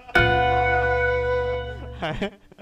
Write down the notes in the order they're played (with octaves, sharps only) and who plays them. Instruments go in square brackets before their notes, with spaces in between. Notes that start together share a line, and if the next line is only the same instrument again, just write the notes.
[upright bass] C#2 A#2 [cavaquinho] F4 [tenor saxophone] B4 [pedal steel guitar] F#5